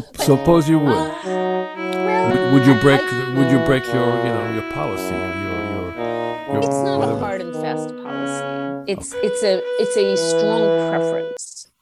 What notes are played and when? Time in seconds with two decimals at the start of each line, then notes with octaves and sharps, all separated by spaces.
0.20 C#3 D#4
0.73 D#3
1.25 F#3 D#4
1.77 F#3 E4
2.30 F#4
3.35 E3 F#4
3.87 A#2
4.39 E4
4.91 F#2
5.44 G#2
5.97 A#2 D#4
6.49 C#3
7.02 B3
7.54 D#3
8.06 C#3 C#4
9.11 B4
9.64 B4
10.16 E3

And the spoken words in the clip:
but, suppose you would. Uh, well, would, would you break? I, would you break your, you know, your policy, your, your, your, your It's not whatever. a hard and fast policy. It's okay. it's a it's a strong preference.